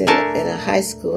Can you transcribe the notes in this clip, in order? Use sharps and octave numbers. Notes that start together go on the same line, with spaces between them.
A3 D4 A4 A#4 G#5 A5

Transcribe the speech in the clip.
in a, in a high school,